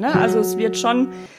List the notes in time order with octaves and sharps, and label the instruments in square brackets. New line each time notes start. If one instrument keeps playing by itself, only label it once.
[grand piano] F#3